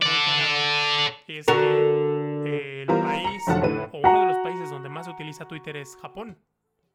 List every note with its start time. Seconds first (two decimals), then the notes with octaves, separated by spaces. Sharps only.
0.02 A4 D5
1.48 D3 F#4 A#4
2.88 E3 G3 B3 F4 A#4 C5
3.24 A#5 C#7
3.47 F1 D3 F3 F#3 F#5 A5
3.61 A2 D3 A3 B4 D#7
4.04 F#4 F#5 A#5